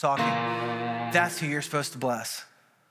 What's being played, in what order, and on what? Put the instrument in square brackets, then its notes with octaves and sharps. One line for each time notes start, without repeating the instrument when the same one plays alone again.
[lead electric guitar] A#2 [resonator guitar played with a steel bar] C#3 E3 A#3 F4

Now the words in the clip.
talking? That's who you're supposed to bless.